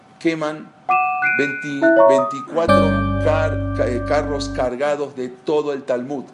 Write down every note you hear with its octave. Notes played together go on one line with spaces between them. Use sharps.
F#5 D6 D#7 E7
F#6 C7 D7 D#7
E4 E5 F#6
C#5 E5 A#5 C#6
D#6
G1 G2 C#4 D5 D6 G6